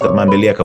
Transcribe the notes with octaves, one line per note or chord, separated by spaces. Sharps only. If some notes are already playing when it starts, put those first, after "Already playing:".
C3 C#5
B4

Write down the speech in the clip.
kad man belieka